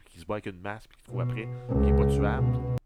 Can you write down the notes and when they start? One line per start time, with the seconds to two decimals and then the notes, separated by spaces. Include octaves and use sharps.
1.10 B2
1.69 C#2
2.35 B2